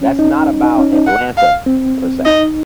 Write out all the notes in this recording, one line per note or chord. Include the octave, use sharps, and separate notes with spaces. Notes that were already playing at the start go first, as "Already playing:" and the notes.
Already playing: C#4
D#4
D#4
C#4
D#4
F#5
F5
C4
D#4 D#5